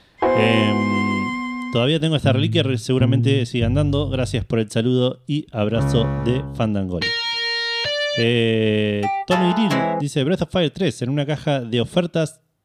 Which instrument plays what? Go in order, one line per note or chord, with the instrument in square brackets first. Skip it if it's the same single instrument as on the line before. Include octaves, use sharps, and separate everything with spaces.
[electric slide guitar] B3 F#5 G#5 [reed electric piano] E4 F#4 B4 [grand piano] C5 [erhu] C6
[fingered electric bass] A2
A#2
G1
[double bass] C#2 C#3
[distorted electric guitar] A#4
D5
[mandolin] G4
[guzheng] G#3 A4 A5 [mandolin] A3 F4 B4
[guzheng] E3 G#3 C4 [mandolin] E4 C#5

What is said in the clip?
Eh, todavía tengo esta reliquia, re- seguramente sigue andando. Gracias por el saludo y abrazo de Fandangol. Eh, Tommy Grill dice Breath of Fire 3 en una caja de ofertas